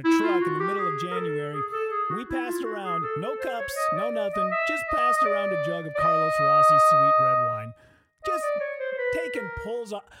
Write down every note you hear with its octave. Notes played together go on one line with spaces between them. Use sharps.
E4
F4
F#4
G4
G#4
A#4
A4
G#4
A4
G#4
F#4
E4
F4
F#4
G#4
A4
A4
C5
C#5
D#5
D5
D5
D#5
E5
D#5
D#5
D5
D5
D#5
D#5
D5
C#5
C5
C5
B4
A#4